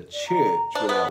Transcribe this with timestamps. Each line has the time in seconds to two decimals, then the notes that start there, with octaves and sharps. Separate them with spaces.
0.13 D5
0.28 A#5
0.75 D4 C5
0.89 B3